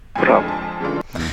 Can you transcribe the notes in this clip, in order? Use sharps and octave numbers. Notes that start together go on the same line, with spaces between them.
F2 D3 F3 G#3 C4 G#5
A5
C#3 E3 A3 D4 F4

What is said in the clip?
правду.